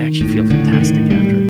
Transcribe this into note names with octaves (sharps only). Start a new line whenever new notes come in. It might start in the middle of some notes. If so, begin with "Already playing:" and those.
Already playing: D#3
A2
A2 D3
D3
A2 D#3
A2 G3